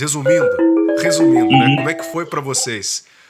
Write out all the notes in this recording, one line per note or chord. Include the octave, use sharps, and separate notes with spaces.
C5
B4
E4
G#4
D5
D5
E4
F#5
G5
E5
E5